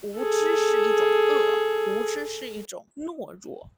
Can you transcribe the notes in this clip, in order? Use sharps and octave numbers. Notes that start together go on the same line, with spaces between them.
G#4 A4